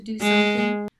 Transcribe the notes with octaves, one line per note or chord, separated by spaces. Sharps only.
G#3